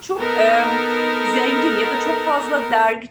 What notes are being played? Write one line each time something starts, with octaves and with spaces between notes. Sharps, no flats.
B3 D#4 A4 A#4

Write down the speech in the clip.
çok e, zengin ya da çok fazla dergi